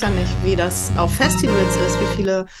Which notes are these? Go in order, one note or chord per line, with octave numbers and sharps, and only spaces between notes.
A#1 F#2
C#2 G2
A1 F#3 A#5 E6
D4 A#4 C5